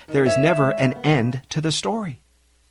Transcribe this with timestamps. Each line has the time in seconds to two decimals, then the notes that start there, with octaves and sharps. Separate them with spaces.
0.08 D#3
0.25 C#4 C#5 E5
0.43 C#3
0.60 G#3
0.78 C#3
0.96 B3
1.13 C#3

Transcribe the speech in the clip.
There is never an end to the story.